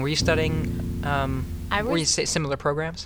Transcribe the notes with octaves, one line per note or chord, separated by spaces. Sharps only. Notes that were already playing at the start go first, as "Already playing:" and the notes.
D#1 A#1 F2 A#2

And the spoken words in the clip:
Were you studying? Um, I were you was- similar programs?